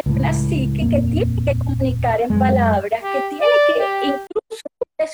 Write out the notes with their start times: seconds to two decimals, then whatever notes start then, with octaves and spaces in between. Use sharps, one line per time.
0.06 C#2 A2
0.81 D#1 F2 A#3
2.30 F#2 G#3
3.03 G4
3.41 D5
3.80 G4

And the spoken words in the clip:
una psique que tiene que comunicar en palabras, que tiene que, incluso